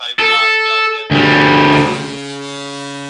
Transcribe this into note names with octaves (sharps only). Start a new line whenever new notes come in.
A4
D2 G3